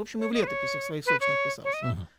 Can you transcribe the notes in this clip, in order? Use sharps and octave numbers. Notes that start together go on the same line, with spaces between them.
C#5
D#5
B4
C#5
B4
C#5
C#5
D#5
E5